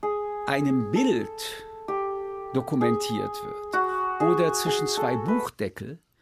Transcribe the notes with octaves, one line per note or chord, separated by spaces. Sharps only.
G#4
A4
G4
G#4
F#4
G#4
G#4
A4
B4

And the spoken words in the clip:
einem Bild dokumentiert wird oder zwischen zwei Buchdeckel